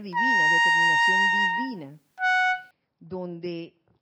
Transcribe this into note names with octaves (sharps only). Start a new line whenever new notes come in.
A#5
F#5